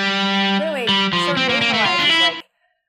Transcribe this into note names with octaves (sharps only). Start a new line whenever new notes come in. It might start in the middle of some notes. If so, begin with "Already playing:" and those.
Already playing: G3
G3
F3
C4
A#3
A#3
A3
F4
D4
E4